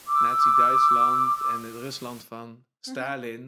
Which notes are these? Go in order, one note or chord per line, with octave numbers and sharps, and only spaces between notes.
D6 E6